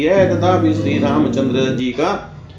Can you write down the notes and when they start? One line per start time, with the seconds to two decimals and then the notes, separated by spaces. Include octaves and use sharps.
0.16 G#2 E3 G3 C4
0.84 B2 F#3 A#3 D4
1.50 C3 E3 A3